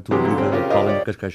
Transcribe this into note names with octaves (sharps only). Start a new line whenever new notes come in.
C3 E3 F#3 G3 G4 G#4
A#2 D3
C4 C#4
C#3 C#4 F4 G4 A#4
F4 G4 A#4 C5 D#5
F4 G4 C#5 D5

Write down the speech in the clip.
tua vida para além do Cascais